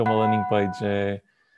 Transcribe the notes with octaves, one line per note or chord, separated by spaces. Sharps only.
F#5 B5 F#6